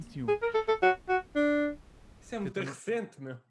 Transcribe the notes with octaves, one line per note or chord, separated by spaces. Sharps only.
G#4
A#4
A4
A4
F#4
F#4
D4